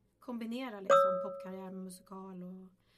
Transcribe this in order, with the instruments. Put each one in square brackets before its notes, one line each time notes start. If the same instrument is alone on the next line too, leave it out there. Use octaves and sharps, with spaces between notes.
[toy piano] C#5 D#6 E6